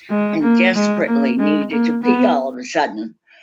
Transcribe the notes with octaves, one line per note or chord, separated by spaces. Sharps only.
G#3
A#3
G#3
A#3
G#3
A#3
B3